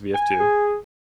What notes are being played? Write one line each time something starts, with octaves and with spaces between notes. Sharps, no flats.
G#5
G#4